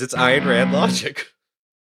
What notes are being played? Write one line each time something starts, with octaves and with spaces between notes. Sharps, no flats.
E2
B1